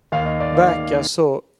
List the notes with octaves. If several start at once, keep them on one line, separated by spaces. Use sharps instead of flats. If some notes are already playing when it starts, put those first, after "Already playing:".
D#2 D#3 F5
D#5
D5
F5
F5